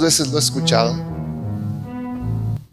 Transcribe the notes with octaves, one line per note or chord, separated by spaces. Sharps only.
B2
E3
D#2
G#2
B3
A1